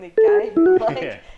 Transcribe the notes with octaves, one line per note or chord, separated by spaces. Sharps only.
A4
G#4
E4
F#4